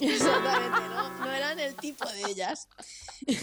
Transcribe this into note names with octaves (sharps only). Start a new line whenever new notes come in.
C3 F#3 E4 G4 A4 B4